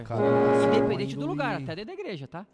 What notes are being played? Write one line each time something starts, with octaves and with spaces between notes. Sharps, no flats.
A#2 G#3 C#4